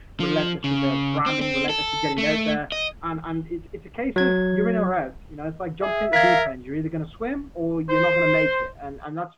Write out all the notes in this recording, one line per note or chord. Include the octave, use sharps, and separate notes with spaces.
F3
C#3
C4
C4
A4
A3
D#5
F#3 G#6
G#4 E5
A#4 F5 G#6 B6
C5